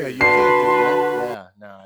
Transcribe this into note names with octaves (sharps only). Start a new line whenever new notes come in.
D3 F#4 B4 A5 C6 C7